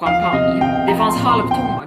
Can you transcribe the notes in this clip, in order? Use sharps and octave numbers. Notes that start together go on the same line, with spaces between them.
F3 F5
C3 D#5
C3 G5
F3 A#5
A#5
C6
A#2
C6
A#2
G5